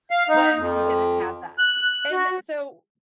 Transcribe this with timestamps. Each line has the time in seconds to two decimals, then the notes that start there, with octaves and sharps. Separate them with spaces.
0.11 F5
0.29 D#4
0.57 F2
1.58 F#6
1.81 F#6
2.11 F#4